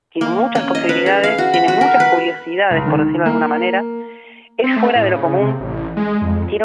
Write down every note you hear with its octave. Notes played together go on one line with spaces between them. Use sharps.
A#3
C#4
D#5
B4
G#4
F5
F#4
B5
F#4
A#4
B4
C#2
D#3
A#3
C4
A3
A2
C#3
C3
A1
G#3
F2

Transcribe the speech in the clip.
tiene muchas posibilidades, tiene muchas curiosidades, por decirlo de alguna manera, es fuera de lo común, tiene